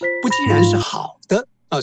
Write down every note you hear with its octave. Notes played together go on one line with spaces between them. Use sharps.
F4 C5 B6
B5 A#6 F7
G#2 F4